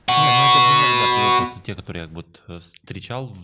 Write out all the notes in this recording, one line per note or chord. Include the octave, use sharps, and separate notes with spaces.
B3 F#4